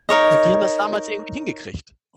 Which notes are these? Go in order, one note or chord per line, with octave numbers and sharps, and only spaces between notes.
D#4 A#4 C#5 D#5